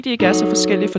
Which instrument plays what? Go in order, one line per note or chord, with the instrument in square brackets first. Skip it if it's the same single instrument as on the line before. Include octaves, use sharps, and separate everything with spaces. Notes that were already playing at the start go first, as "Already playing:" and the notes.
[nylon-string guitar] F#3 D#4 [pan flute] A4